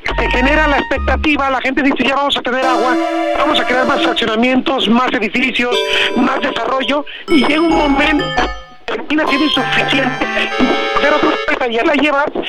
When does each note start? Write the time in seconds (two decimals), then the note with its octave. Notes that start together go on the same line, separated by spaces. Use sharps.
0.10 F#1 A#5
0.97 C#2 D#6
2.62 E4 D5 F5
5.72 G4 A4 D5 B5 G6
7.28 G3 E6 C#7
7.71 D1 E3 G4 G#5
8.04 F1 G5 D#6
8.19 D#3 C4 D#6 A6 G7
8.37 G#1 F#5
9.27 F#4 C5 C6
9.55 D3 G5
10.20 A3 G4
10.51 G#4 A4 C#5